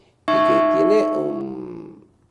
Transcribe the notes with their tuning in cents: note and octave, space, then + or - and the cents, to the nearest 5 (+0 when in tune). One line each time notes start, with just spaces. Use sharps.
D#4 +0 E5 +0 C#6 +0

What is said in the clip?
y que tiene un,